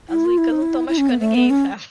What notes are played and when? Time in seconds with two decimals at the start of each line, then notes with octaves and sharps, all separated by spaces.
0.09 E4
0.25 F4
0.38 E4
0.50 D#4
0.62 E4
0.88 E4
0.98 C#4
1.09 B3
1.20 A3
1.34 B3
1.50 C#4